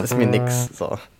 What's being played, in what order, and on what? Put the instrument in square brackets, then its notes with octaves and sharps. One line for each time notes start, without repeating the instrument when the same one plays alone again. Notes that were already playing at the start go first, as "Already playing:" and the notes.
[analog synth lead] B2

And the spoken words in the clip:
ist mir nix. So.